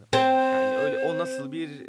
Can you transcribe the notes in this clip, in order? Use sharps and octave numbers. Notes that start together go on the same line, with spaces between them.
C4 C5